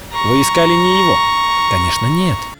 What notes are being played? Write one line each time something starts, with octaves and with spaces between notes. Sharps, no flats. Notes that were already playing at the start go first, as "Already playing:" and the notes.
A#5 C#6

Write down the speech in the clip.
вы искали не его?» «Конечно, нет.